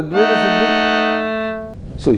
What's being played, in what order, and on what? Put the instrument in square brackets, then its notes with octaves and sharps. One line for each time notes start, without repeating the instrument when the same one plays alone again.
[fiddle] A3 [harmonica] D#4 F#5